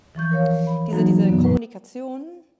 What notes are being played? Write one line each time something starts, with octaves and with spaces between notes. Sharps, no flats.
E3 F3 C#6 G6
A#4 C#5 F5
B5
E3 F#3 A#3 D#4 F#4
F#2 B2 D3 B3
A2 D3 B4